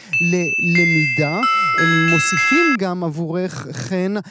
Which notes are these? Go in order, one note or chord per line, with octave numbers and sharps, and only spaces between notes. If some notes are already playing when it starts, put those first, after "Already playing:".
E7
C7
E6
G#6
E7
C7